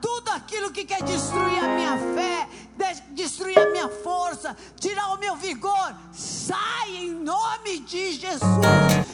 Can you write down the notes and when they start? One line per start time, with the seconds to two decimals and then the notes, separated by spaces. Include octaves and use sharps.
1.00 G#1 C#4
1.31 F4 G#5 C#6
1.62 G#3 C4 A#5
2.00 A#3 F4
3.56 G#4 D#5
8.41 G#2 F#3
8.62 G1 G#3 A3 A#4 A#6
8.89 D3 D#3